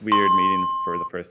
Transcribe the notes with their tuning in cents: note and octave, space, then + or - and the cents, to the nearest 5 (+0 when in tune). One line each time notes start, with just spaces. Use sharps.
C6 +20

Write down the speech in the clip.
weird meeting for the first